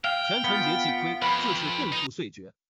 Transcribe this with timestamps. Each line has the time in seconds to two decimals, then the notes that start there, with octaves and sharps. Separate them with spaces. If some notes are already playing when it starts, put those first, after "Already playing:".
0.04 F5 G5
0.44 B3 F4
1.22 F2 B4 B5
1.92 D#4